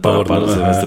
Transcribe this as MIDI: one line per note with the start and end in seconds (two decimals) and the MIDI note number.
0.05 0.21 69
0.27 0.38 63
0.40 0.58 63
0.60 0.82 77